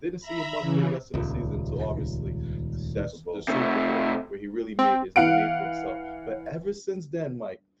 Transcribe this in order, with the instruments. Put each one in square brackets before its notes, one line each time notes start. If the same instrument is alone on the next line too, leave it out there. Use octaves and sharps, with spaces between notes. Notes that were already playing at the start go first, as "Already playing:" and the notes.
[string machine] E5 A#5 B5
C#3 E3
[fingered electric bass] D#1 C#2
[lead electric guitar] C3 A3
[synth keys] C4
[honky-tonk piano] E3 F5 F#5 D7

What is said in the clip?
Didn't see him much for the rest of the season until obviously that's Super the Super Bowl where he really made his the name for himself. But ever since then, Mike,